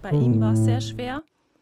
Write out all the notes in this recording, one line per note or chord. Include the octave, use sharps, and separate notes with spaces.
D3
B2
A2